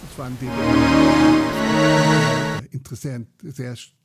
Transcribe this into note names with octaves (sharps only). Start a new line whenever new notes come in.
D#2 A#2 C#4 D#4 C6 D#7
D#3 A3 C#5 A#5 F#6 B6